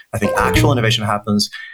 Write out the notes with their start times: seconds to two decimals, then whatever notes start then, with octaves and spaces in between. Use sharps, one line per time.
0.24 C5
0.35 B4
0.40 F#2
0.45 A4
0.55 A#2 D#4